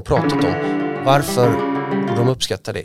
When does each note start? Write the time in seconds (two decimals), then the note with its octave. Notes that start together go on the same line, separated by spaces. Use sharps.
0.15 E3 F4
0.24 D3
0.31 C#3 C#4
0.39 D3
0.48 E3
0.63 G3
0.80 F4
0.96 C#4
1.12 E3
1.28 G3
1.43 C#3 F4
1.59 D4
1.75 D3
1.91 G3
2.07 F4